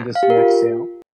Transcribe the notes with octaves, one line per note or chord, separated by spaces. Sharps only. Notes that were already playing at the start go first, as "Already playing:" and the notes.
F5
G4
A#4
F4